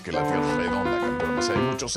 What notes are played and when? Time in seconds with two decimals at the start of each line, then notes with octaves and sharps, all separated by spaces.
0.14 D3 C5
0.31 B3
0.49 B3
0.68 B3
0.85 F4
1.02 B3
1.20 B3
1.37 F4
1.56 C3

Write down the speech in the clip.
que la Tierra es redonda, campeón. O sea, hay muchos